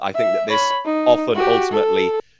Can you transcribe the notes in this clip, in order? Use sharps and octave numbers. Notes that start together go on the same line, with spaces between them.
E5
C#5 B5
D#4
F#4 G4
A4